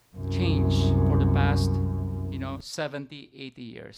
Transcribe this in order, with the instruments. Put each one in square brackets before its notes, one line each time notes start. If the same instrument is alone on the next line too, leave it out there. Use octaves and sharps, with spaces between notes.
[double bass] C2 F#2